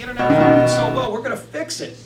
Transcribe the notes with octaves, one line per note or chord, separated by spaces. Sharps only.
B2
D#3
B2